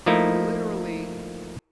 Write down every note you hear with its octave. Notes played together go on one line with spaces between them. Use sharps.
F3 A3 A#3 D#4 E4